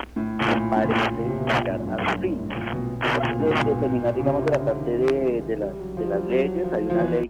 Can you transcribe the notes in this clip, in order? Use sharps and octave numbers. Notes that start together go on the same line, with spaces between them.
A2
A#2
A2
A2
A#2
C#3
C3
B2
A#2
G#2
F#2
G2
F#2
G2
A2
A#2
B2
B2
A#2
G#2
B2
A#2
C#3
C3
C#3
D3
D#3
E3
G#3
G3
G3
F#3
F3
G3
F#3
F3
F3
E3